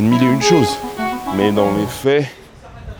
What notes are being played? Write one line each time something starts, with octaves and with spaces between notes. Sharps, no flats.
F#3 E4
A3
G#4
C#4
B3
A3 F#4
B3
C#4 E4
B3
G#3 C#4
F#3
E3
B2